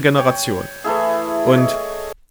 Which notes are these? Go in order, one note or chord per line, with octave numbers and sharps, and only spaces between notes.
C#5 G5
E3 A3 E4 G#4
C#5 D#5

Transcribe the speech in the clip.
Generation. Und